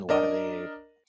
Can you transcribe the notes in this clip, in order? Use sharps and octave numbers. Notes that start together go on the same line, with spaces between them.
D4 A#4 D#5